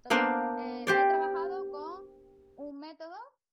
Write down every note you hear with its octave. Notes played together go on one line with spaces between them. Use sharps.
A#3 B3 D4 C5 F5
G4 C5 D5